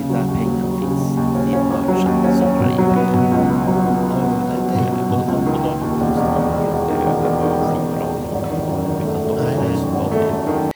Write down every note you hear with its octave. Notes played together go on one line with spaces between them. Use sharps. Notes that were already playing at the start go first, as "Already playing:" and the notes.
Already playing: D#2 C#3
F#3
D#2
F#3
F#3
C#3
D#2
D#2
C#4
C#4
C#4
F#3
D#2
C#4
C#4
B2
F#3
B3
B2
C#2
B3
F#3
B3
B3
B3
B3
F#3
B2
F#3
B2
C#2
D#3
D#3
D#2
E1
E1
E1
E1
E1
D#3
E1
E1
D#3
E1
E1
E1
E1
G#1
D#3
F#2
D#3
A3
A3
D#3
F#2
D#3
G#1
A3
A3
D#3